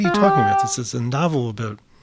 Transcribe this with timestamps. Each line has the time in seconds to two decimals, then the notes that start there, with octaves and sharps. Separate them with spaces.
0.04 F4
0.14 G#3
0.24 G4